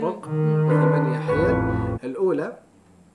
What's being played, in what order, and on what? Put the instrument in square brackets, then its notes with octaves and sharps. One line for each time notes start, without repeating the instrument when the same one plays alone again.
[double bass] D#3
[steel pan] D4 B4 C6
[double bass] A1 F2 [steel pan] B4 C#6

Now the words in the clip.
طرق مم. وثمانية حيل. الأولى